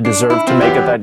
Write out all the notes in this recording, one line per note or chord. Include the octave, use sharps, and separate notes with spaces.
D4 C7
E4 E6
C4 F4
E2 F#3 B3 G4 F5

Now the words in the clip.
deserve to make it that